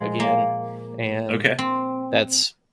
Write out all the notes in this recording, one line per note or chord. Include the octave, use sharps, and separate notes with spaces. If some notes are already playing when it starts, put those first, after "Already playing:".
Already playing: A#2 F3 G#3
A#3
C4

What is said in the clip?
again, and Okay. that's